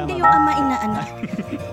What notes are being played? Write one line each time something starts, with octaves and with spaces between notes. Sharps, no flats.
G#5 A#5 E6 A#6